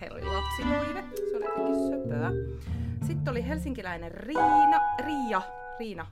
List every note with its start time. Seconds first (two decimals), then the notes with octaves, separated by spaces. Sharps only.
0.22 G4 B5
0.60 B3 C#4 D4
1.11 G4 G#4 B4
1.42 A4 E5 G#5 B5 E6
1.58 C#4 F#4 G#4
1.80 C5
2.05 A#2 C#3 A#4
2.28 G4
2.67 E2 G2 A#2
3.01 F#1 D3 A3
3.32 D2 F3
4.35 B4 F#5 G#5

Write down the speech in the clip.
heillä oli lapsitoive, se oli jotenkin söpöä. Sitten oli helsinkiläinen Riina, Riia, Riina,